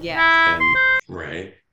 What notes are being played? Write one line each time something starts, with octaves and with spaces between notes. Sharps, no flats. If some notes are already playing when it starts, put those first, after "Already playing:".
E4
C6
C5